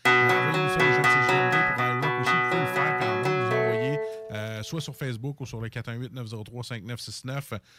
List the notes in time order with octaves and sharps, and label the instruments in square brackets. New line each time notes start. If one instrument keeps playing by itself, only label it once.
[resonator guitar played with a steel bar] B2
F#3
F#3
B2
B2
F#3
B2
B2
B2
B2
F#3
B2
F#3
F#3
A3